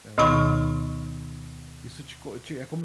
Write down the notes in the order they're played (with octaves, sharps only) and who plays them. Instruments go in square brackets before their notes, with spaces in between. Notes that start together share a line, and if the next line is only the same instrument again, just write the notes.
[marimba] D2 B2 D#3 D#4 B5 C#6